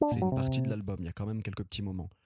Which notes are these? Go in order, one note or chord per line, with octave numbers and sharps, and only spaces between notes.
D4
A#2
F#3
C3